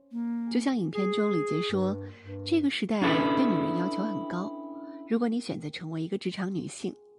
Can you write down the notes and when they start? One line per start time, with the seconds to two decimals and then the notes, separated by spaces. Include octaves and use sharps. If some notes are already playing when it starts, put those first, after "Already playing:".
0.12 A#3
0.95 G#4
1.71 G2
2.20 G2
3.02 C#4 D4 E4 A4 B4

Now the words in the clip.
就像影片中李杰说：“这个时代对女人要求很高，如果你选择成为一个职场女性，